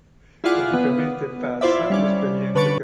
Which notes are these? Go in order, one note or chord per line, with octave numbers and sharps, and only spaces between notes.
E4 F4 G#4 D5 F5 F#5
B3
E4 F4 C5 D5 E5
G3 C#4 D5
D3 B4 C#5 C#6 A6 D7